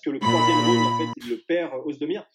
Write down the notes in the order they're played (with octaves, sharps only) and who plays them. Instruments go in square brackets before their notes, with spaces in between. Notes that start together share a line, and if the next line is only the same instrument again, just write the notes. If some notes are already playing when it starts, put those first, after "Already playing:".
[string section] A#2 B5